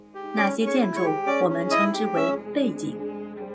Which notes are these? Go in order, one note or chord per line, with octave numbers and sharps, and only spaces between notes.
G4
C#4 D5 D6
C#4
C#5 C#6
E4
C#5 C#6
G4
C#4 D5 D6
C#4
E4 D#5 D#6
G4
C#4 E5 E6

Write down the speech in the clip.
那些建筑我们称之为背景。